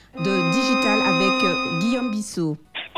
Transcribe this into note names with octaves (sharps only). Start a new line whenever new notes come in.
C4 D#6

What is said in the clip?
de digital avec euh, Guillaume Bissot.